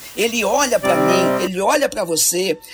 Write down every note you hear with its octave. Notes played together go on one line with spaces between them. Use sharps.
C3 G3 C4 D5
D#5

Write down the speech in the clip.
Ele olha para mim, ele olha para você,